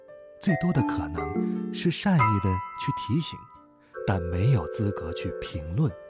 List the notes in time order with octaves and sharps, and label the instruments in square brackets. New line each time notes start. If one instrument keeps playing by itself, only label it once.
[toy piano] E5 F#5
D4 A5
G4 G#4 F#5
[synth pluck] F#3 A3 F4
[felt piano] B5 D#6 E6 C7
[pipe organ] F#4 A4 B4 C5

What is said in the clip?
最多的可能是善意的去提醒，但没有资格去评论